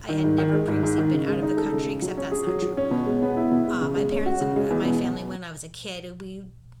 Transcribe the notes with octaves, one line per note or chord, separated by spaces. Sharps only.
D#3
G#2
D#3
G#3
G#2
G#2
D#3
C#3
G#3
D#4
A4
C#3
G#3
F#3
C#4
G#4
F#3
F#3
C#4
B2
G#3
B3
E4
B2
G#3
C#3
G#3
C#4
F#4
C#3
G#3
E2
B2